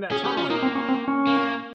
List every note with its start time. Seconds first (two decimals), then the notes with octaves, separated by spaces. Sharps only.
0.11 C#4 G#4
0.24 C#4 G4
0.37 C#4 F4
0.50 A#3 D#4
0.63 C4
0.75 C#4
0.89 C4
1.08 C#4
1.27 A#3